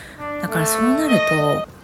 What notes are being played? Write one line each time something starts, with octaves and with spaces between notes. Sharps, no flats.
D4
A3
D#5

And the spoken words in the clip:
だからそうなると